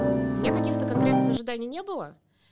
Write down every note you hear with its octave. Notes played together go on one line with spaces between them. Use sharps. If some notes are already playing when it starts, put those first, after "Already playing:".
Already playing: D2 C3 G3 A#3 D4 D5
A2 A3 C4 D#4
C3 D#3 G3 C4
G5